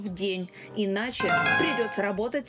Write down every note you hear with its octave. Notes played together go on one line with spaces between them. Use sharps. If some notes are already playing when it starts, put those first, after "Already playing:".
C5
F5
C5
G#5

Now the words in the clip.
в день, иначе придется работать